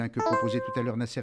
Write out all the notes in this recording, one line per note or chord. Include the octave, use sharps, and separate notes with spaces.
A4
E4
C5